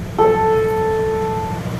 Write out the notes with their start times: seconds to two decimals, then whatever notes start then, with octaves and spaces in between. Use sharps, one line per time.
0.18 A4